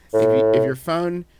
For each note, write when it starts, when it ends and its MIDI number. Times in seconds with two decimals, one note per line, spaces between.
0.14 0.65 45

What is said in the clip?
If you if your phone